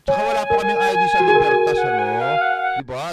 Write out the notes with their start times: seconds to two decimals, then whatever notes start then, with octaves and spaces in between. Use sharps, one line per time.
0.08 C#5 G#5
0.50 A#4
1.20 F#4
1.28 G#4
1.35 A#4
1.78 F#5
1.99 G#5
2.20 F5
2.41 F#5
2.62 F#5